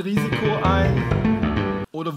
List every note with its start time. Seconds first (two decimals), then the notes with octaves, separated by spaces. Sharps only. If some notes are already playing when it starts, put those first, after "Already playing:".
0.17 D3
0.32 A#2
0.45 D3
0.64 E2
0.84 B1
0.96 A#2
1.11 G1
1.24 A3
1.42 D2
1.56 G2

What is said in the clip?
Risiko ein? Oder